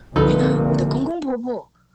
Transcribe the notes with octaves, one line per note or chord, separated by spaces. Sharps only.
C2 A#2 D3 F3 D#4 A4 B4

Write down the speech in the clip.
原来我的公公婆婆。